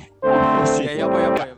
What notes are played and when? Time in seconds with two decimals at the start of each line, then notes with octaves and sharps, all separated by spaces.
0.23 D3 A3 C4 C5
0.95 A2 G3 C4